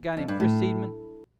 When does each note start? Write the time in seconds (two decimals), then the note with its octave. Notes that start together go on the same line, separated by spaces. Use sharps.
0.17 F2
0.28 G2
0.40 A2